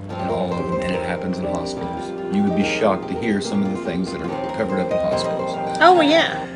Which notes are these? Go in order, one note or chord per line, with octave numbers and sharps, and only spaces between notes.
G2 F3 C4 F4
G4
A#4
C5
C5
F2 D#3 C4 A#4
G2 G3 A#3 G4
F4
F4
G4
G4
D#2 D#3 A#3 D#4
F4
G4
A#4
G4
A#2 A#3
G4
F4
F4
G4
F4
F4
D#2 D#3 C4 G4
G4
A#4
C5
D#5
F2 D#3 G3 A#3 C5
D#5
C5
F5
G5
A#5
D#2 D#3 A#3 A#5
F5
G5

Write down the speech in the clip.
in all of them and it happens in hospitals you would be shocked to hear some of the things that are covered up in hospitals Oh, well, yeah.